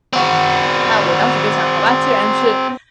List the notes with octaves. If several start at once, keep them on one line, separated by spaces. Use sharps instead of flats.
C4 F#4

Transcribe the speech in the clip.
对，那我当时就想，好吧，既然是